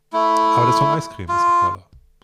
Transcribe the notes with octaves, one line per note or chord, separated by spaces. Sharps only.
A3 E4
F4